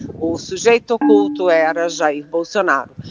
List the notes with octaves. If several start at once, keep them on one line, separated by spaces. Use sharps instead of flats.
D4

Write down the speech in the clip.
o sujeito oculto era Jair Bolsonaro.